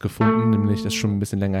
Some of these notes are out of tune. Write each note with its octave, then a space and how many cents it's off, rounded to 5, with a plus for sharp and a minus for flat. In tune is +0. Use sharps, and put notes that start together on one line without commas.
A3 +15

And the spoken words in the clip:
gefunden, nämlich das ist schon ein bisschen länger